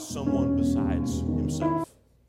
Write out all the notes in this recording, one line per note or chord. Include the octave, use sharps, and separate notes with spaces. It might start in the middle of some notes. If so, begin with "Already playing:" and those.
Already playing: D#4
E1
E1 C#4
E1
E1
D#2
E1
E1
D#3
D#3
D#3 E4